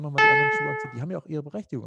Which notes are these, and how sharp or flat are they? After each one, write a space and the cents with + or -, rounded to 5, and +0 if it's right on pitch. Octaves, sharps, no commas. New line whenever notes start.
A4 -30